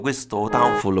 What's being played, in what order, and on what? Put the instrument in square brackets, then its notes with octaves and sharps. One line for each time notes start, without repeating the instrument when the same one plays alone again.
[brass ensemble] G#2 D#3 F#3 G#4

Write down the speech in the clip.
questo Townfall